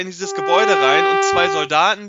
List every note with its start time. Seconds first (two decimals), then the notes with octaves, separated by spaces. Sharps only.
0.24 G4